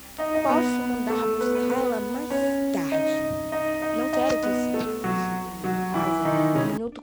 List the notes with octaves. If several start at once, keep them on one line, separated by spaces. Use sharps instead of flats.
D#4 D#5
D#4 D#5
B3 B4
A3 A4
B3 B4
B3 B4
B3 B4
C#4 C#5
D#4 D#5
D#4 D#5
D#4 D#5
D#4 D#5
B3 B4
A3 A4
F#3 F#4
F#3 F#4
E3 E4
D#3 D#4
C#3 C#4